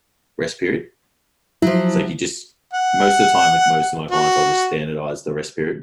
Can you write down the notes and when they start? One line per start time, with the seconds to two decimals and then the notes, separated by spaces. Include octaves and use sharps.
1.62 F3 F#3 E4
2.74 F#5
4.11 F#4